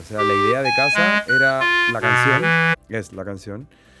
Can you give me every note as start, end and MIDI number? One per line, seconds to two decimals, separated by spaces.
0.18 0.51 67
0.64 0.94 80
0.94 1.17 56
1.29 1.50 90
1.60 1.90 65
2.02 2.37 47
2.41 2.72 52